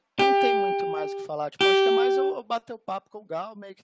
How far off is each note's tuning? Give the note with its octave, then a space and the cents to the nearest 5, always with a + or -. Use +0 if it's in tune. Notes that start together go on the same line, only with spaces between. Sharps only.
G4 +20
G4 -15